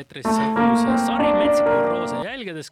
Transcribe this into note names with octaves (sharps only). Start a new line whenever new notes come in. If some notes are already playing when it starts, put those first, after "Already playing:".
A3
A#3
C4
D4
D4
A#4